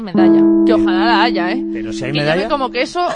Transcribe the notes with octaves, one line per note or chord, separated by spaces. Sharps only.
G#3 E4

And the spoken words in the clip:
medalla. Que ojalá la haya, ¿eh? Pero si hay Que yo medalla me como queso,